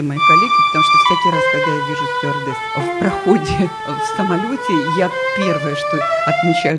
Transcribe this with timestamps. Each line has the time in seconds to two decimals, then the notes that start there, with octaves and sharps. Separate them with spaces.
0.18 D6
0.47 D6
0.77 D6
1.06 B5
1.35 C5
1.64 B4
2.51 A4
2.80 F4
3.10 G4
3.68 A4
4.55 B4
5.13 C5
5.42 D5
5.72 D5
6.01 E5
6.30 F5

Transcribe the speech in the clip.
мои коллеги, потому что всякий раз, когда я вижу стюардесс в проходе в самолете, я первое, что отмечаю